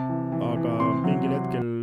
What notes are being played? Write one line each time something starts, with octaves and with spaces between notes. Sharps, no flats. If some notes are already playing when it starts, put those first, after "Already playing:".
Already playing: C3 A5
E3
E3
E3
C3 C6
F#3
C3